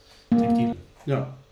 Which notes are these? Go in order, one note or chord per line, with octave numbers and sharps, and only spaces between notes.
A#3